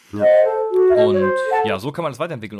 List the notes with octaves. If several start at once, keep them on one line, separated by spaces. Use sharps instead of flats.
C5 D#5 F#5
A4
F#4
E5
F#4 D#5
C#5
C5
A4
F#5 A5